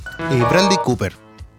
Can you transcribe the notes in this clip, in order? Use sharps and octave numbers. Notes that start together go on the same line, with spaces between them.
F#6
E3
D#4 A#4 D5 G#5 C#6 D6